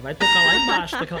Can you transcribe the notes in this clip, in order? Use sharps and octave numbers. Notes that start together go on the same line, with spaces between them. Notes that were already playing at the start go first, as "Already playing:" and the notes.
A#5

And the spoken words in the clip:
Vai tocar lá embaixo.